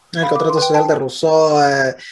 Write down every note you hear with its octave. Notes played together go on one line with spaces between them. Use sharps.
F5 B5
D6
B4
C6
B4 G5
G5 A5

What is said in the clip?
El contrato social de Rousseau, eh,